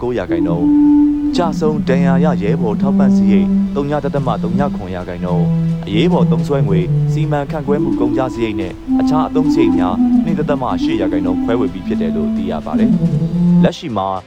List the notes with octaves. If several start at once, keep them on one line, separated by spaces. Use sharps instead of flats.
E4
D4
E3
D4
D4
C4
G3
F3
A3
G3
F3
E3
F3
A3
G3
F3
D3
E3
F3
G3
F3
E3
E3
F3
E3
D3
E3
D3
E3
G3
E4
D4
D4
E4
C4
C4
D4
E4
C4
A3
B3
A3
G3
E3
C4
C4
D4
E4
D4
D4
C4
A3
B3
A3
F3
E3
D3
E3
F3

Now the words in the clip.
ရာခိုင်နှုန်း ကြဆုံဒဏ်ရာရရဲဘော်ထောက်ပံ့စရိတ်3.39ရာခိုင်နှုန်း အရေးပေါ်သုံးစွဲငွေစီမံခန့်ခွဲမှုကုန်ကျစရိတ်နဲ့အခြားအသုံးစရိတ်များ 2.8ရာခိုင်နှုန်းခွဲဝေပြီးဖြစ်တယ်လို့သိရပါတယ်။ လက်ရှိမှာ